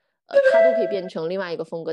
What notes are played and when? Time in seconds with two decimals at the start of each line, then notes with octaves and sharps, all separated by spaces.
0.34 C#5
0.43 C5
0.51 E5